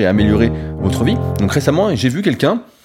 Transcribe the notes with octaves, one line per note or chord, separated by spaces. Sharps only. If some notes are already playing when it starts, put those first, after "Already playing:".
D#2
F2 C3